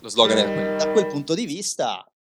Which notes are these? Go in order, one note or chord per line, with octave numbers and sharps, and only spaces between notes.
D#3 G3